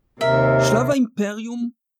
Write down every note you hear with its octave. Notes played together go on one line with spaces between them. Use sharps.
D#2 C3 A#4 E5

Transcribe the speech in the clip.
שלב האימפריום